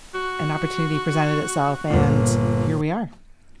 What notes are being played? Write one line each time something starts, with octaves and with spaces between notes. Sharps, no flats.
F#4
G1 A#2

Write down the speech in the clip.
An opportunity presented itself, and here we are.